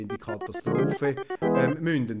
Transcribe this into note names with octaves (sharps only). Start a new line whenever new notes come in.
G4
F4
F#4
F4
D3 F3 G#3 F#4
G#4
G4
G4
G#4
G4
F#4
E3 G#3 B3 G4
C5
C5